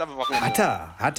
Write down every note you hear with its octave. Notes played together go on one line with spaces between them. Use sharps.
D6
G#5
G5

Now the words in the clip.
am Wochenende. hat er, hat